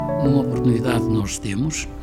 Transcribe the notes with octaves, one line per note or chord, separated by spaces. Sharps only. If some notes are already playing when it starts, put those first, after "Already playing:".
Already playing: C#3 E3 A3 E5 A5 B5
C#5
B2 B3 A4
F#4
E4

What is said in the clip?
numa oportunidade que nós temos